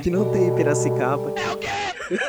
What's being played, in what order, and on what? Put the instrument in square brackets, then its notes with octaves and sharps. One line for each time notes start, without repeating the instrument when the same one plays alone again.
[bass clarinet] B2 [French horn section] G3 G#3 A4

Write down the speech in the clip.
Que não tem em Piracicaba. É o quê?